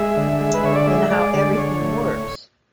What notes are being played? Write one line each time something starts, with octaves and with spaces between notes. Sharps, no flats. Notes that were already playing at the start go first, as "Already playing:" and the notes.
Already playing: G#3 E5
D3
G#3
B4
D3 C#5
D5
G#3 E5
G#3 D5
D3 D5
D5
D3 C#5
A2
A2